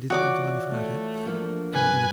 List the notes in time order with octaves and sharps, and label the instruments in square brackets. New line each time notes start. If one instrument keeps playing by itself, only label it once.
[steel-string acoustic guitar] E3 F4 C#5 [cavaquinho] F#4 D5 D6
[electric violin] A3
[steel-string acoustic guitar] F3 A#3 D4
[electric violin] B4 G#5